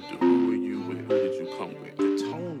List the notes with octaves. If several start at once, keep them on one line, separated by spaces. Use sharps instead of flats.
C4 F4
G4 C5
D4 G4